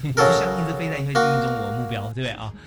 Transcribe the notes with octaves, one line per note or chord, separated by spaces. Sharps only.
C#3 F#3 A4 A#4
A#3 F#4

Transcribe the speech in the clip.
我就相信这飞弹会命中我的目标，对不对啊？